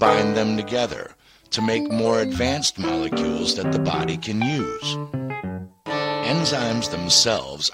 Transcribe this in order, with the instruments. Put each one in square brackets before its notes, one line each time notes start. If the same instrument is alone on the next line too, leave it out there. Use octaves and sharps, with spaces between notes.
[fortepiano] D3 B4 D#5 G5 D#6
[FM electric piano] A5
D4
D5
C5
C4
F2
F#5
[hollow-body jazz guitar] E4 C5 F#5
A#3 B3 C#4 G4 A#4 D5
F#2 D#3 C4 G4 C#5 D#5
E3 D#4 F#4 G4 F#5 G5
[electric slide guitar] G5
A4
D3
C3
G#4
F#2
[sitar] G#2 D3 D4